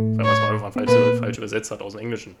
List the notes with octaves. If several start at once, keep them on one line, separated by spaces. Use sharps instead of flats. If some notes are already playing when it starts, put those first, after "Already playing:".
Already playing: A2 A3
C#5
B3
A#2 A#3 B4